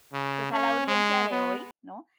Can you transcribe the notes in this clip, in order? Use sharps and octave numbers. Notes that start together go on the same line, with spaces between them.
C#3
C#4
G#3
B3